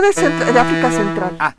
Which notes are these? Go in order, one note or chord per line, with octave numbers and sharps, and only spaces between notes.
E3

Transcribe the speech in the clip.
de, de, África Central. Ah,